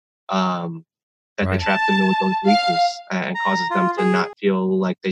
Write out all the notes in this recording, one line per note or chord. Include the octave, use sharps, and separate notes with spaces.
A5
F5
A#5
F4
G#4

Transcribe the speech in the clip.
Um, that right. they trap them in with those leases and causes them to not feel like they